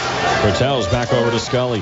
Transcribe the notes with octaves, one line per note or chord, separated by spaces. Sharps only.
F5
E5
A#2 A3 C#4 D5
D5
A#2 A3 C#4 C#5
A#4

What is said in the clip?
Bertels back over to Scully.